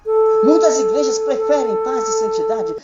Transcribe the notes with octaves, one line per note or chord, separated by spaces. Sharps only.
A4
A4